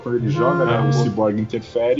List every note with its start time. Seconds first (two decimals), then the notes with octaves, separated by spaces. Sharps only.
0.20 B2
0.27 C#3
0.34 D#3 F4
0.48 F3
0.57 D#3
0.65 B2 A#3
0.79 C#3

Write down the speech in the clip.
quando ele joga, né, Ah, o. Cyborg interfere